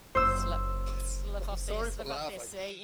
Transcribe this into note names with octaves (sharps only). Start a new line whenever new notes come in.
F#1 A#3 C5 E6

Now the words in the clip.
slip, slip off Sorry their, for off their seat.